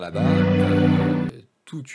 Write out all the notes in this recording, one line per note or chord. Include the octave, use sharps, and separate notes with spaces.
G2 D#3 F#3 B3 D4 B4